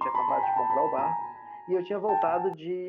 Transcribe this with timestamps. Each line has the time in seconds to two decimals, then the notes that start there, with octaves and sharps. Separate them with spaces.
0.01 A#5 C6
0.15 A5 B5
0.28 G#5 A#5
0.43 G5 A5
0.56 A5 B5
0.70 A5 B5
0.98 G#5 A#5
2.09 G5 A5
2.27 F#5 G#5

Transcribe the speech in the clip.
tinha acabado de comprar o barco e eu tinha voltado de